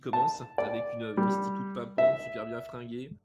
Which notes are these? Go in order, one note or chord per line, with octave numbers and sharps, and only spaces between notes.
A5
D5
G3
E5